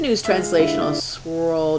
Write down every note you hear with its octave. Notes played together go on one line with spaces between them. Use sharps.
E5
G#3 F4 F5
D3 E4 E5
D5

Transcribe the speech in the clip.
News translation. I'll scroll